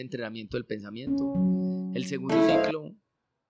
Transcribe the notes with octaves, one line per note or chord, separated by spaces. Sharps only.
C#4
F#3
A3 E4
C5 D#5 F5